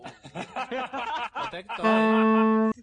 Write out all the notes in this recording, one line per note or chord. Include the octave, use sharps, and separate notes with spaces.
A3